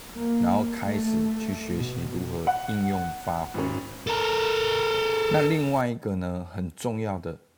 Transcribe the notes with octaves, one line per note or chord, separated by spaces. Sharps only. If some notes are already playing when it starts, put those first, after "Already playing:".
A#3
A3
B2
F#5
G#1 C#4
A4 A#4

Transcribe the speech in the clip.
然后开始去学习如何应用发挥。那另外一个呢，很重要的